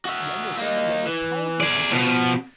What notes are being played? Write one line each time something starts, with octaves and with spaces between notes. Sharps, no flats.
F#4 E5
A#3 D#4
E3
G#4 D5
B2 F3